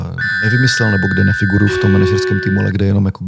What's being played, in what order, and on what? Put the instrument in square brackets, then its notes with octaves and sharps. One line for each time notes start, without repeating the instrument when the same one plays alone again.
[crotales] F#6 G6 A6
[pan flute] F#4